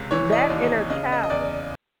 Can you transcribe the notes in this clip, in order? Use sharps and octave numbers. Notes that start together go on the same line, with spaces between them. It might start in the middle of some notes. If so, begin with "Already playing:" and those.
Already playing: C#2 C3
E3 C#5
D#5
D5
D#2
D#5
C#3 D#5
D#5
D#5
E2 D5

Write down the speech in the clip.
That inner child